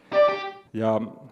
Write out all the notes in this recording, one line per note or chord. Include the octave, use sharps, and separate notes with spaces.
G4 D5
G4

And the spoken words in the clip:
Ja